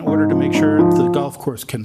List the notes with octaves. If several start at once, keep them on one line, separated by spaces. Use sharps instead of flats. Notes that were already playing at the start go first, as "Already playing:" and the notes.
G#2
F3
G#2
F3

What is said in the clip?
order to make sure the golf course can